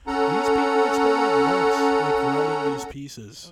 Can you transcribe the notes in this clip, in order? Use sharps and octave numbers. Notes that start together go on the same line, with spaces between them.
C#4 A4 F#5 A#5